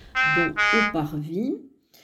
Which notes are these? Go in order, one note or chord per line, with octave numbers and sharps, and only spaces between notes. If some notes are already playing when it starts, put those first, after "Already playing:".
C4
G#3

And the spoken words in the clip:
dont au Parvis.